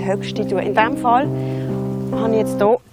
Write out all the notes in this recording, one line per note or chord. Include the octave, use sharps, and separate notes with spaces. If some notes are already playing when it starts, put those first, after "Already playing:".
Already playing: C3 G3
C4
D#4
C3
G3
C4